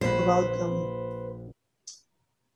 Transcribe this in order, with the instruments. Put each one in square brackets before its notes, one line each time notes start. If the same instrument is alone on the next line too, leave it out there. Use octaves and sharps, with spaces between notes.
[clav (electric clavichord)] A#1 [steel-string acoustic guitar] B4 C5